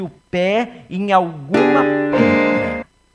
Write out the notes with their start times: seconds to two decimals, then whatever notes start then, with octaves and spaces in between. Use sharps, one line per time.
1.54 D3 D4 G4 G#4
2.13 G#3 A#3 C5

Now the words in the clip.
o pé em alguma pedra.